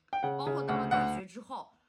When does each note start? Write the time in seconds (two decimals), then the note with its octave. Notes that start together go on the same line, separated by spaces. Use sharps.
0.13 G5
0.23 C#3 F#5
0.46 C#3
0.69 D2 F#5
0.91 D2 F#5